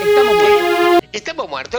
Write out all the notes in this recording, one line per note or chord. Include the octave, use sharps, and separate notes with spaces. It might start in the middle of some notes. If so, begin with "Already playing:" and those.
Already playing: G#4
F4